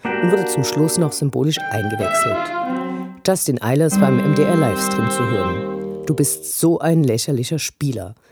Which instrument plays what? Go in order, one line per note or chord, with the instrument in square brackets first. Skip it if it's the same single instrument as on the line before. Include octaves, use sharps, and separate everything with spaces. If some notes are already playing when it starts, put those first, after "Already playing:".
[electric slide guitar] A#3 D4 F#4 G4
[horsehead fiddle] G5
E5
F4
F#3 C4
[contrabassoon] D#2 [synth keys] G3 [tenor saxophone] C4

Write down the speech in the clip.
und wurde zum Schluss noch symbolisch eingewechselt. Justin Eilers war im MDR-Livestream zu hören. Du bist so ein lächerlicher Spieler,